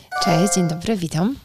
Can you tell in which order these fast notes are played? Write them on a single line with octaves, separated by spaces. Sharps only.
F#5 D5 G#5 F5 C5